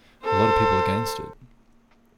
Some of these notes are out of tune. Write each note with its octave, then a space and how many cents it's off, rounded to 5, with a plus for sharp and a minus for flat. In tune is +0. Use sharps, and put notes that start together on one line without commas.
A4 +30 C5 +0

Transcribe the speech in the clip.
A lot of people against it.